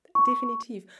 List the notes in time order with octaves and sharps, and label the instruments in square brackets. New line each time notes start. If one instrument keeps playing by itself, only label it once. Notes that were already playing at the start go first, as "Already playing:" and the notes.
[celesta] C#6